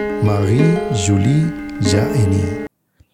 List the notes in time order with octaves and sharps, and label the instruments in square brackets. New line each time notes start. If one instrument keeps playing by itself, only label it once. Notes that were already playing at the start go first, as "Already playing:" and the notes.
Already playing: [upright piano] G#3
[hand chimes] D4
A4
F#4
[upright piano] G#3 [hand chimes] A4
[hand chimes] F5
F5
D4
D4
D4
D4
D4
[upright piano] G#3
[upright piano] A3 [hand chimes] D4
[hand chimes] D4
D4
D4